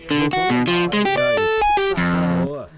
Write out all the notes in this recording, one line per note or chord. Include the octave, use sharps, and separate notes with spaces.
D3
F#4
B2
F3
G#3
G4
D5
A4
G#5
G4
F2